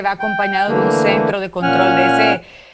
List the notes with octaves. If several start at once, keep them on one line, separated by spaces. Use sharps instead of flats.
G5
D3 E3 A3 A#3
A#2 C#4 F#5 G#5 F6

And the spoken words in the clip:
va acompañado de un centro de control, de ese